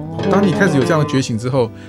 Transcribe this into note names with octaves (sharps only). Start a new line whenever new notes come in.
D#3
D3 G3
D#3
D3
C3 G#3
G3
C3 F#3
D3 F3
D#3